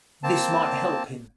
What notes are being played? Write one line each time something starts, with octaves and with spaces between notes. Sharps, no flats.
A#3 C4 A5